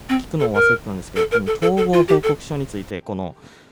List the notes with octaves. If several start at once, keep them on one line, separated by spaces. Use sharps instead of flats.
C4
A4
A#4
A4
A#4
A4
A4
A4
F4
G4
A4